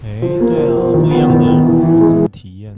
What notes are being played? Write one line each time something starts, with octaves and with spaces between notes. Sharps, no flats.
F3
A#3
F3
F3
D#3
B3
D#3
D#3
E3
E3
G#3